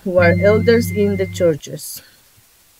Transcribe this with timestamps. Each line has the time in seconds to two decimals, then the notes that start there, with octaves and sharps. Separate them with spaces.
0.18 G2 F3 C7